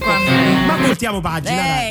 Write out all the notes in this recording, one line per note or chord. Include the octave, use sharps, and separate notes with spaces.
C5
C3 F#4
F#3
D3 C4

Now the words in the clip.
quando rap. Ma voltiamo pagina, dai.